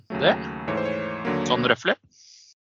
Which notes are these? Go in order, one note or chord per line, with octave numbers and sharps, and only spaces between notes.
D#2 C#3 F#3 A3
G#2 E3 A3 C#5
C5
C#5
D#2 D3 F#3 A#3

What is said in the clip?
det, sånn røftlig?